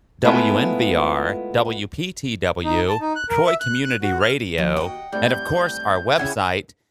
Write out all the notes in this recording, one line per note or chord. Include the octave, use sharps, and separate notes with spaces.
G#3 A3 B3 E4 F4
D#4
A5
D#4
F#6
A#4
E5
F#6
F#6
F#4
F6
D#2 F3 F#4
D#5 F#5 G5
A2 G3 A3 C4 G6
C#3 C#4 E4 G4 G#4 F#5 G#5 G#6